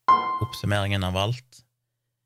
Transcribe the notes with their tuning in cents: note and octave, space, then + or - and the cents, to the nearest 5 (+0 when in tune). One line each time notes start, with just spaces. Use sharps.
C6 +0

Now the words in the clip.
oppsummeringen av alt.